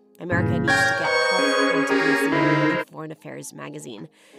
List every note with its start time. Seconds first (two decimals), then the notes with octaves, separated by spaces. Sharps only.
0.31 G2 A#2 C#3 E3
0.68 A#4 C#5 G5 G6 G#6
1.04 B4 C5 D#5 A#5 C#6 G6
1.38 C#4 G#4
1.90 A#3 G4 A#4 A#5
2.32 D3 G#3 D#4 E4 A#4 C5